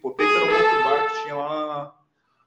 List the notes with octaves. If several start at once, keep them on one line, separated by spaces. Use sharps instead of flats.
G#4
A4